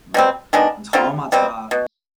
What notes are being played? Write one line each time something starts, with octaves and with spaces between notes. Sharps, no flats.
B2 G3 C4
D#3 G#3 B3 D4
D3 G3 C4 F4
B2 G3 C4
B2